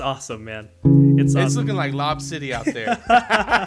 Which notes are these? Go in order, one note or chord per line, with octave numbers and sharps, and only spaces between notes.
C#3 E3